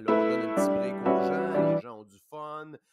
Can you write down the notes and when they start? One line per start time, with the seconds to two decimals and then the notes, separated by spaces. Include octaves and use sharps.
0.08 A3 E4 B4 E5
0.57 G3 D4 G4
1.05 G3 C#4 F#4 B4 E5
1.54 E3 G3 D4 G4 D5